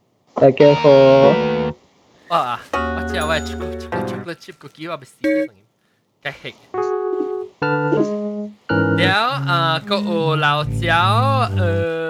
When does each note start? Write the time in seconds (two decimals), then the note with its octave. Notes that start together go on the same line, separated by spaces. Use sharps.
0.60 D#2 A#4
1.22 A3 F#4 B4
2.73 D#2 C#4 F#4 D#6 F6
3.10 G#4
3.60 F#4 A4 C#5
3.92 G#2 B2 F3 G3
5.24 D#4 C#5
6.74 F#4 G#4
7.62 D3 B4 A5 F6
7.97 G#3
8.69 G#2 E3 C#4 A#4 F6 F#6
9.32 C#3
9.84 G#3
10.23 D3
10.62 A1
10.99 A2
11.49 G2